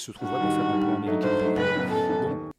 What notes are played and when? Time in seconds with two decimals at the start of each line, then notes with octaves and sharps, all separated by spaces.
0.21 G2 F#4
0.38 D#3 G3
0.55 G2
0.72 D#3 G3
0.89 G2
1.06 F#3 A3 D#4
1.23 G2 C5
1.40 F#3 A3 D#4
1.57 F#1 B4
1.74 F#2 E3 B3
1.91 F#1 A4
2.08 F#2 E3 B3
2.26 D#2